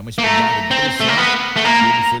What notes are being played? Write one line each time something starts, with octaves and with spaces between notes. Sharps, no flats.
A#3
A3 A#5
C4
A3
A#3
B3 B5
A3
A#3 A#5